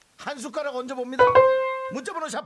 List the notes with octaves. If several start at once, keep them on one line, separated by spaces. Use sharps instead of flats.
B4
C#6
C5